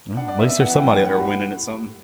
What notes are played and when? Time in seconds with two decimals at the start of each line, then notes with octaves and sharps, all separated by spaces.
0.17 D4 F#5
0.28 D5
0.39 B3 E5
0.49 E5
0.60 E3 F#5
0.74 G5
0.83 F#2
0.89 F#5
1.03 A2 F#5
1.15 G4